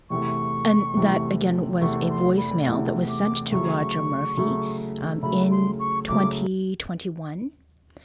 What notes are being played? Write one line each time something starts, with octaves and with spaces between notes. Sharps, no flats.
E2 C3 E3 A3 C#6
E2 C3 E3 A3
E2 C3 E3 A3 C#6
C6
B5
E2 C3 E3 A3
D6
C#3 F#3 A3 C#6
C#3 F#3 A3
C#3 F#3 A3 B5
C6
C#6
C#3 F#3 A3 D6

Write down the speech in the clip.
And that again was a voicemail that was sent to Roger Murphy um, in 2021.